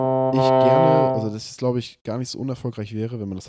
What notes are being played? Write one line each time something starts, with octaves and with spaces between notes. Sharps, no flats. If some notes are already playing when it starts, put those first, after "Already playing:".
Already playing: C3
C3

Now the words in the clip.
ich gerne, also dass es glaube ich gar nicht so unerfolgreich wäre, wenn man das